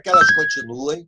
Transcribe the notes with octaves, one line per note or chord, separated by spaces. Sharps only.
E6
G6
G#6